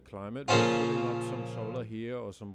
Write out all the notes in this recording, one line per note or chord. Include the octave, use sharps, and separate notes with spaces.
A#2 C#3 F3 C#4 F4